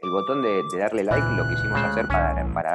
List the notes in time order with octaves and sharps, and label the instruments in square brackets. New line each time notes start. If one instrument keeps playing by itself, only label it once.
[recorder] D6
[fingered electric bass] D#1 C#2 [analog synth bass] A#2 [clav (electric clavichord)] E3 [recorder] F#6
[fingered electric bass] D2 G#3 [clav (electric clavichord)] C#3 C5
[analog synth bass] C2 [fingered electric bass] G#2 D3 [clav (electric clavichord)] C#4
[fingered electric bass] A1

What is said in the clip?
el botón de, de darle like lo quisimos hacer para, para